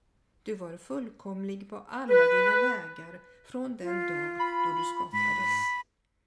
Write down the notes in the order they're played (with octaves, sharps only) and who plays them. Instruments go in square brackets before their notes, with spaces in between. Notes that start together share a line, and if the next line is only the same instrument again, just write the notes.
[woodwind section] B4
[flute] F4
[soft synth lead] B5
[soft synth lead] G#2 [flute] B5